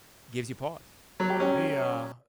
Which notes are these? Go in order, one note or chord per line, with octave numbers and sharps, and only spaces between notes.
F#3
G4
C#4